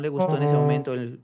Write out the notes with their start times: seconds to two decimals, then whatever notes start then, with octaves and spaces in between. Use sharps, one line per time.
0.19 F#3
0.27 D#3
0.36 D3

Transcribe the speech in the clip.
le gustó en ese momento el,